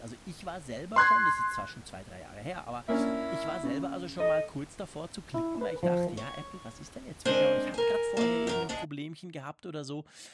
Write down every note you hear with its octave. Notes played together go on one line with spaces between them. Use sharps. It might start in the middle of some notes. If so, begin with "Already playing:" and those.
C6 F#6 G#6
A#3 C#4 D4 E4
C#3
A4 D#5
E4
B4
F3
C#5
G#3 C4 D4 A#4 C5 G#5
A#4 G#5
A#3 E4
F#2 A#4
G#3 D4 G#4